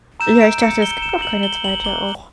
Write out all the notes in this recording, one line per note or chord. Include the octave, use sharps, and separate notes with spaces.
A#5 E6 G6 E7
D7
C#7
G7
E7
F#7
G7
F#7
A#5 D6 F#6 G7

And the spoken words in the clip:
Ja, ich dachte, es gibt noch keine zweite auch.